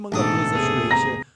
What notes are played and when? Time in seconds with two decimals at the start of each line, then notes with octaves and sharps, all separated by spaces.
0.12 A1 G#2 B2 D4 A4 D#6
0.51 E2 C3 G#4
0.91 A#5 A#6